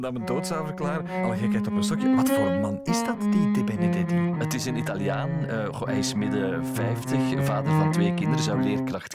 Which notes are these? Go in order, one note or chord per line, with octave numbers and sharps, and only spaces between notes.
F#3
F3
F#3
G#3
G#3
C4
C#4
A#3
G#3
F3
F3
D#3
D#3
C#3
C3
C3
A#2
C3
C#3
D#3
F3
D#3
C3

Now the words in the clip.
Damme dood zou verklaren. Alle gekheid op een stokje. Wat voor een man is dat, die De Benedetti? Het is een Italiaan. Goh, hij is midden 50, vader van twee kinderen, zou leerkracht